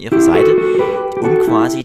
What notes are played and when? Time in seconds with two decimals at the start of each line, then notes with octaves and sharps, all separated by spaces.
0.12 E4 G4
0.34 F#4 A4
0.58 F#4 A4
0.75 A4
0.79 G4 B4
1.17 G4
1.24 F#4 A4
1.47 E4 G4